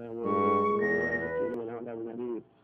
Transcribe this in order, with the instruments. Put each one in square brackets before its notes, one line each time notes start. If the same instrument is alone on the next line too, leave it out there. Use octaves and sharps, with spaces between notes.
[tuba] G2 [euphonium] G#3 [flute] C#6
[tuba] E2 [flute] A#6
[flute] B4